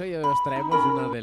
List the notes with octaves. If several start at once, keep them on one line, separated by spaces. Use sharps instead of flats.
B5
D#4
C#4 A#4 B5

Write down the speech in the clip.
hoy os traemos una de